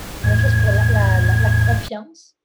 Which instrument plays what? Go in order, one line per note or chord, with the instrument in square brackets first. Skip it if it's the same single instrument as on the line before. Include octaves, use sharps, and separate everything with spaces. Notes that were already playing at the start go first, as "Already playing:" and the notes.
[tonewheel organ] E2 A2 G#6